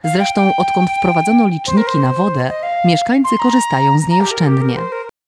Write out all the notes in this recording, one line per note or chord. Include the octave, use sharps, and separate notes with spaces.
F5
G5
G5
C5
A#4
C5
D#5
F5
C6
A#5
A#5
G4
A#4
G4
A#4
C5
A#4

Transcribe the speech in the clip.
Zresztą, odkąd wprowadzono liczniki na wodę, mieszkańcy korzystają z niej oszczędnie.